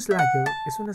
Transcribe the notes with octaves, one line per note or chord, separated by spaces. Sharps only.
E5
F#5
A5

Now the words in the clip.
Slayer es una